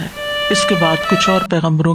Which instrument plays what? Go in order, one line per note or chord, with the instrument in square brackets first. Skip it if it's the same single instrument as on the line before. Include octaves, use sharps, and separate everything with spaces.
[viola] D5
E5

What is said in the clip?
ہے۔ اس کے بعد کچھ اور پیغمبروں